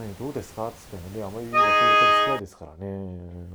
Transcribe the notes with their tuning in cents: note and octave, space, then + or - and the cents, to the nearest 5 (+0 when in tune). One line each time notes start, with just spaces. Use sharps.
D#4 +0 G#4 +0 D#5 +0